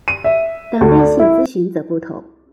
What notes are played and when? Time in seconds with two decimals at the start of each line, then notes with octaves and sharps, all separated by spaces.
0.08 D#7
0.24 E5
0.81 D2
0.99 D5
1.20 E4